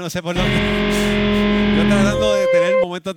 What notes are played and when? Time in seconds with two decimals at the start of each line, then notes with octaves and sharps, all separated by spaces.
0.36 F1 G#3 F#4
2.09 C5